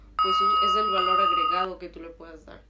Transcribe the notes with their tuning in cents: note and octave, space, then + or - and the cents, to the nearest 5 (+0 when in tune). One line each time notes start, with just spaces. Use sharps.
D#6 +35
D#6 -5